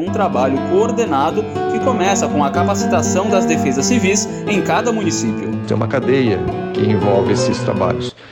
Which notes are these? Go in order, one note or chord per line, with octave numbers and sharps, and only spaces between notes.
G2 E4
D#4
D3
D#4
G2 E4
G2
G2
D3
D3 F#4
G2
A#3
G2
G2 G4
A#3
G3
A#3
G2
G3
A3
E3
G#4
E3 G4
E3
A2
A2
A2
A2
F#3 G#4
B2 F#4
F4
F#3 F#4
B2 G4
A4
B2 G#4
A#4
B2 B4
C5
B2 B4
B2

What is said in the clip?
um trabalho coordenado que começa com a capacitação das defesas civis em cada município. Tem uma cadeia que envolve esses trabalhos,